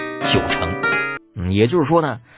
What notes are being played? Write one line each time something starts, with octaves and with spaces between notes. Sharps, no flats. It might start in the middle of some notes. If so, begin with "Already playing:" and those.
Already playing: B2 D#4 G4
C#3 G3 B3
G4
A#4
G#4